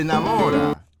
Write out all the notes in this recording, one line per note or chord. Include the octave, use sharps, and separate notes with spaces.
D2 B4
E4
D3 D4
C#4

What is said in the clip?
enamora.